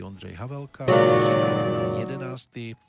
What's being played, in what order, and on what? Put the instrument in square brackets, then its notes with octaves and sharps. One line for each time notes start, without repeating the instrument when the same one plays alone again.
[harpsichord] C#2 A#2 [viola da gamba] D#3 D5 [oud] F#3